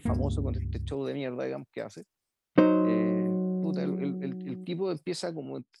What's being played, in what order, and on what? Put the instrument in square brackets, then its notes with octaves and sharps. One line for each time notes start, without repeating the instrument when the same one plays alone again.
[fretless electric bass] C#2 G2 A#3
[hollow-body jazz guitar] F#3 D#4 C5